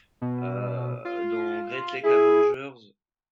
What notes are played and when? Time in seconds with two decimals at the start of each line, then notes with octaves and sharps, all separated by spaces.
0.22 B2
1.05 F4
2.03 E4 G#4